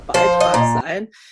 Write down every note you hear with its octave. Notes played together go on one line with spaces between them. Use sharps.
F3 C5
D#5
A#2